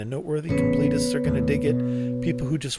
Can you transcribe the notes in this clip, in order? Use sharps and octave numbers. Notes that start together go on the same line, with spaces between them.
A1 C#3 B3 B4 C#5
D#2 A2
B2